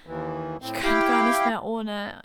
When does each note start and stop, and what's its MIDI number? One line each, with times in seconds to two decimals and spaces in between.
0.07 0.57 39
0.07 0.57 52
0.62 0.80 45
0.62 0.80 60
0.84 1.48 64
0.84 1.48 67
0.84 1.48 77
0.84 1.48 79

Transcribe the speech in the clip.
ich könnte gar nicht mehr ohne.